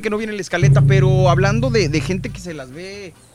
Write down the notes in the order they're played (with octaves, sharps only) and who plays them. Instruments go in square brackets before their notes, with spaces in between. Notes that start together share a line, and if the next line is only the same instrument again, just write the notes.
[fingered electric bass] A1 C#3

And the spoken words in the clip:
que no viene en la escaleta, pero hablando de, de gente que se las ve